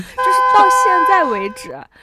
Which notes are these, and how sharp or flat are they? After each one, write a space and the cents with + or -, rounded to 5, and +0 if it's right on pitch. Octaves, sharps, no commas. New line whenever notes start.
C5 -45 G5 +40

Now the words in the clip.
就是到现在为止，